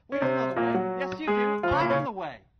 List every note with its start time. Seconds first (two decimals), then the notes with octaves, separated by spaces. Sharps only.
0.12 C#4
0.21 C3 C4
0.56 A#2 A#3
0.74 F#3 F#4
1.27 G#3 G#4
1.63 F3 F4
1.73 C#3 C#4
1.81 A#2 A#3
1.90 C#3 C#4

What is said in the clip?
We don't know the way. Yes, you do. I am the way.